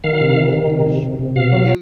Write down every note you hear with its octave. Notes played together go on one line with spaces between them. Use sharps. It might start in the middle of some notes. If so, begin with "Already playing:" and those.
D#3 F5
C3
D#3
D#3
C3
C3
C3
C3
B2 F5
F#3